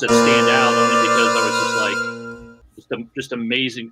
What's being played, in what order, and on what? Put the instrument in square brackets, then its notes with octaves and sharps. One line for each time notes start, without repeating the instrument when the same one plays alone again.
[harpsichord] A#2 [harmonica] B4 C5 F6 [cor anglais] D5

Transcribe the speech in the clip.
that stand out only because I was just like, just just amazing.